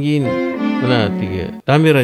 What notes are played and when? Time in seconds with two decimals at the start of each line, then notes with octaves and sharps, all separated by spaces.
0.21 C4 F4 C5
0.54 G3 A3 C4 D4
0.92 F#3 A3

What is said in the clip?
кийин мына тиги дамира